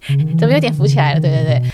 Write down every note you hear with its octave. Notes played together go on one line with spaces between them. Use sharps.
C#3
D#3
E3
D#3
C#3
D#3
C#3
B2
B2